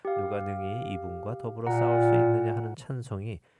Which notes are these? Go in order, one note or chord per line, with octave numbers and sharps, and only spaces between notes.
G4 F5
A#2 F#5 A#5